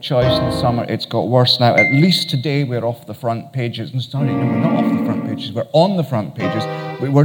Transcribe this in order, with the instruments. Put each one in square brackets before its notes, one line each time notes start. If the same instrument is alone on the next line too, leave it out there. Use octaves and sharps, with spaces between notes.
[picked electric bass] C2 F#2 E3 [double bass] D#3 C4 [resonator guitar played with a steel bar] C5 D#5 E5
[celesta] C7
[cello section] C3 F3 A3 A#3 C#4 D4
[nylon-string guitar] D#3 C5 D#5 [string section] G4 B4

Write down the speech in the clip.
choice in the summer, it's got worse now. At least today we're off the front pages. And sorry, no, we're not off the front pages. We're on the front pages. We're